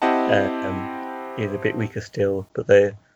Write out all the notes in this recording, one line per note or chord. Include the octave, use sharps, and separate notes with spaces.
C4 E4 G4 D#5 F#5 A5